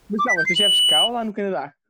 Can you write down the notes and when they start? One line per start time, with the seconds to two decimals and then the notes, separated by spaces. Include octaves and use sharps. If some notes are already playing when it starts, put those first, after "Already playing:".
0.19 D6
0.28 B6
0.37 G6
0.46 C7
0.55 F#7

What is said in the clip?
Mas calma, os teus chefes cá ou lá no Canadá?